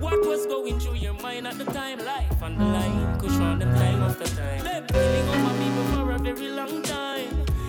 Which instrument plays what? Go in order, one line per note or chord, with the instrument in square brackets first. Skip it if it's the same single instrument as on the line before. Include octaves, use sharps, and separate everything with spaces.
[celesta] G#4
[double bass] G1 G#3
E2
F#2 C#4
F#2 B2
[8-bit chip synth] B2 G3 [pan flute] C5
[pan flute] C#4
C#4